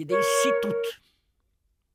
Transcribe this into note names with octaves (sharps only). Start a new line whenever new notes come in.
A#4 C#5